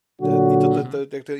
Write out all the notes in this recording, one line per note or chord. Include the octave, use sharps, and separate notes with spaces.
A#2 D3 F#3 F#4